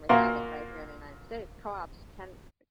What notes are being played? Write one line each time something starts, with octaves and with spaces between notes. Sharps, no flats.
A#2 A#3 F#4 A#4 C6